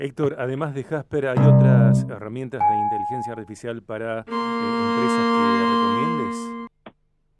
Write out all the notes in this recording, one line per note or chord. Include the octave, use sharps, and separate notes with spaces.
C2
G#5
A#3 C6